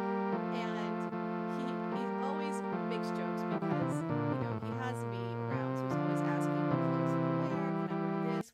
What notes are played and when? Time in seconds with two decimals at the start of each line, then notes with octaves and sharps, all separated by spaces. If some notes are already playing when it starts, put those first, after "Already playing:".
Already playing: G3 A#3
0.32 F3 A3
1.12 F3 A3
1.92 G3 A#3
2.64 A#3
2.72 F3 A3
3.51 E3 G3
3.62 E3 G3
3.71 D3 F3
3.81 C3 E3
3.92 D3
4.01 E3
4.09 A#2 D3
4.32 C3
4.41 A#2
4.52 A2
4.62 A2
4.71 A#2
5.51 C3
5.91 D3 F3
6.71 C3 E3
7.51 E3 G3
7.90 E3 G3